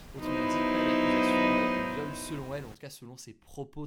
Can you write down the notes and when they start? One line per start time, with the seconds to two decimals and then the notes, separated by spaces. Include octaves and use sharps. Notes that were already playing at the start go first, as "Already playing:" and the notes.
0.19 F#3 B3 D#4 E4 B4 C5